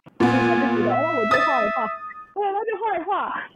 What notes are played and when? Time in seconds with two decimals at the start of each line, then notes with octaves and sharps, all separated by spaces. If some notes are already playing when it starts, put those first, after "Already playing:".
0.20 A#2 B3 G#5
0.87 E5
1.31 D#6 A6